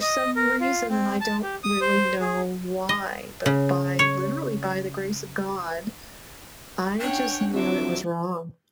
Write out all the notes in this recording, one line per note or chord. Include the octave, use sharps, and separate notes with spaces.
D#5
A#4
F4
C4
A5
G4
D#6
C5
G#4
D#5
C#3
C#5
C#4 D4 C#5 F#5 G5
D3 F3 F#3 C4 E4 F4 E5 D6